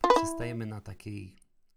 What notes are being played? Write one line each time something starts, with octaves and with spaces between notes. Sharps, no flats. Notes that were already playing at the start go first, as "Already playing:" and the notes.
F4
B4
E4